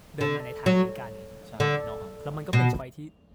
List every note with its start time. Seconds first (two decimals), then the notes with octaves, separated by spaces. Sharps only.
0.21 D3
0.66 F#3
1.60 D3
2.53 B2